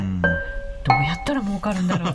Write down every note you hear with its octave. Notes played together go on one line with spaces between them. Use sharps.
C#5
G5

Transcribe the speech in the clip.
うんどうやったら儲かるんだろう？